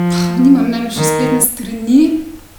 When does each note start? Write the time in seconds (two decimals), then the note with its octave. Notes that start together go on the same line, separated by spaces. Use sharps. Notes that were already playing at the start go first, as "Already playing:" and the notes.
Already playing: F3
0.98 D#3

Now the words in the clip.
Nimam najljubše spletne strani.